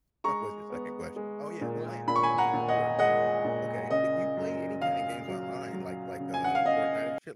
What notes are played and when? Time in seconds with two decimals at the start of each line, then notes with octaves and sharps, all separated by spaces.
0.24 G#3 A#5 C#6
0.70 B3
1.16 G#3
1.61 A#2
2.08 A#2 B5
2.16 C#6
2.23 G#5 B5
2.38 F#5 A#5
2.53 A#2
2.68 D#5 F#5
2.99 G#3 D#5 F#5
3.45 A#2
3.90 C#3 D#5
4.37 F#2
4.82 C#3 F5
5.28 F#3
5.73 F#3
6.20 C#3
6.34 G#5
6.44 F#5
6.55 F5
6.65 C#3 D#5